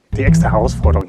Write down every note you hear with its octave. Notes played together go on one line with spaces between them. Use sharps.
G#2
E3
B1
A#3
D#2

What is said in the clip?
die extra Herausforderung.